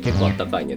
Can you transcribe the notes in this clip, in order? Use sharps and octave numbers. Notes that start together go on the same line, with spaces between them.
B2
E2
G2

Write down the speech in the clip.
結構あったかいね。